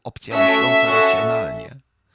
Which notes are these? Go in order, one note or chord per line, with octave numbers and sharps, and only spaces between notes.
A3 C#4 F#4 A4 E5
C#4 F#4 A4